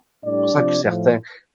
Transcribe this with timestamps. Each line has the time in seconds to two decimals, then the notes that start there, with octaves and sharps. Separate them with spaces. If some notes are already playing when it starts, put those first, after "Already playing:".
0.24 A2 G3 D4 D5
0.54 C3 F3
0.83 A2 F3